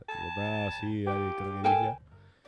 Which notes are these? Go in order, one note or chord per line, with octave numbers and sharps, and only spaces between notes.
A5
G4
A4 A#4 G5 G#5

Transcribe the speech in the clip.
Tipo, ah, sí, dale, Crocker Isla.